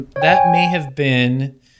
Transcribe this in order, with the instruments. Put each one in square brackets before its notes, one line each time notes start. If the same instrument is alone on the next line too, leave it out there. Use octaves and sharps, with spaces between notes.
[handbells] C#5
G5
G#5